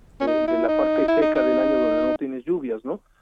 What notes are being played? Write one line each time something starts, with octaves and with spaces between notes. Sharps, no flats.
C#4
D#4
E4
D#4
E4
D#4
D#4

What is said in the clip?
de, la parte seca del año donde no tienes lluvias, ¿no?